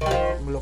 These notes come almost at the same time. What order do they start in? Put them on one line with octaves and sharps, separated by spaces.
D#3 G3 F3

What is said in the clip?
lo